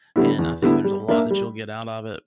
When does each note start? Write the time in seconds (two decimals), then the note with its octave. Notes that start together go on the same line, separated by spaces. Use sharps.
0.16 D3 G3 B3 E4
0.39 E2
0.62 D3 G3 B3 E4
0.84 G3
1.08 A#3 D4 A#4 E5
1.30 G3